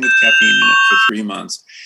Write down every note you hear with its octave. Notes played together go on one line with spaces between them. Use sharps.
G6 E7
F7
G6
G7
C#6 F7
E6